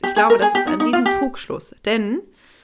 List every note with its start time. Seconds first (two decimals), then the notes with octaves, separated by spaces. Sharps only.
0.04 G4
0.16 G#4
0.30 A#4
0.42 G#4
0.55 G4
0.67 D#4
0.80 D#4
0.93 F4
1.06 G4